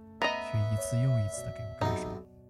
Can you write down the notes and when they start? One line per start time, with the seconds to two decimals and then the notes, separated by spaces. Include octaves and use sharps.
0.22 B3 D#5 E5 A#5
1.81 B1 C3 B3 D#4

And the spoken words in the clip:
却一次又一次的给我盖上，